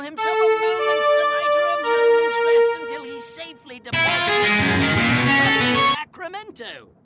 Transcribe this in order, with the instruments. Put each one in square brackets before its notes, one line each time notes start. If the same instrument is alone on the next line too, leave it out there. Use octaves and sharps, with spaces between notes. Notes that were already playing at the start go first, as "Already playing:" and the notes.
[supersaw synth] A4
D5
A#4
[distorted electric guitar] E4
F4
G#4
G#3
F#2
D#3
A#2
B2
C#4
A4
B3
C#5